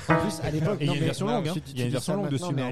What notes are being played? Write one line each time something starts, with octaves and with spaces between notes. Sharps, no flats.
E3 D#4 B4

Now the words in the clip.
En plus, à l'époque, il y a non, une mais- version non, longue, hein. Il y a une version longue de maintenant, ce Mais à hein.